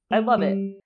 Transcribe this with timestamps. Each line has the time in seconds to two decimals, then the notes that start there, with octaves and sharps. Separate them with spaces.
0.11 A3
0.38 G3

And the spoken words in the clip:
I love it.